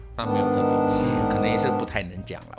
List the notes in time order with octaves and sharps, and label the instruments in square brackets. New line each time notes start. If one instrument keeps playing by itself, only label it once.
[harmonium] G#2 D#3 B3 D4